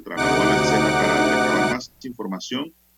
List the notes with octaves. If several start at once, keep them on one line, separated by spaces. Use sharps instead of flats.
D2 C3 D#4 F#5 D6 F#6